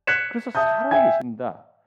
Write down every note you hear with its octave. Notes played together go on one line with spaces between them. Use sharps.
F#6 G#6 B6 C#7 E7
E5 A5 D#6 G6
E5 G5 G#5 G#6